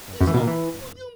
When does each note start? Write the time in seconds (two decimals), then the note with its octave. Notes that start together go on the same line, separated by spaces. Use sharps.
0.21 F#2
0.27 E3
0.34 B2
0.41 A#2
0.47 E3